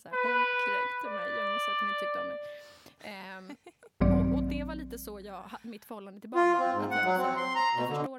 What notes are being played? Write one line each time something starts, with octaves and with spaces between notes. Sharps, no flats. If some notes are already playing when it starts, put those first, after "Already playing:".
B4
D5
A#1 G2 D#3 F#3 C4 D5
F4
C4
G#2
F#5
F#3
C4
C6
A#5
B2
D3